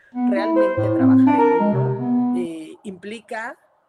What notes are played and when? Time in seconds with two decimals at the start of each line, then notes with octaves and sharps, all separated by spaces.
0.15 B3
0.36 E4
0.56 C5
0.77 A2
1.00 C4
1.27 D4
1.38 A#4
1.59 G#3
1.73 C3
1.99 B3